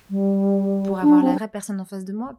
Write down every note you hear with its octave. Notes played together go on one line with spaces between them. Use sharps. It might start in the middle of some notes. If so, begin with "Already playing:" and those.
G3
D4
C4